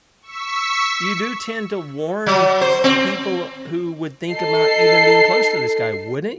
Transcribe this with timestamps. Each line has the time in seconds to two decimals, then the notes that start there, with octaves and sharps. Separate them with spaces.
0.22 C#6 E6 B6
2.26 F#3
2.61 C5
2.84 C4
4.31 D#4 A4 C7